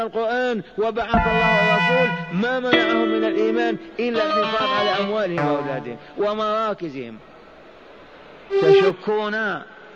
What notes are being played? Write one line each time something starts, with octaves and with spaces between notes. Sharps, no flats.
E3 F3 B4 F5 A5
E4 F#4 D5 E5
D#4
D#5
A3
C4
F#4
G3
D3
G4